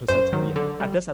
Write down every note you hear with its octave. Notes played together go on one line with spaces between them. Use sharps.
F#2 C5
D#3 F#3
D3
G3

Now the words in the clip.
dosa jariah. Ada